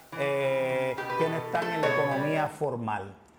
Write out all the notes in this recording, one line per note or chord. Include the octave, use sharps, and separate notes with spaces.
E3
C#3
C#3
B2 G4
B4
A4
B2
A3
A4
B2 C#5
G3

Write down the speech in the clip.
Eh, que no están en la economía formal,